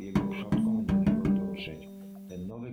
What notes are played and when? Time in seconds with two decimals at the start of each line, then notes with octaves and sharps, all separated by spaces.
0.15 G3
0.52 A3
0.89 G3
1.06 A3
1.25 G3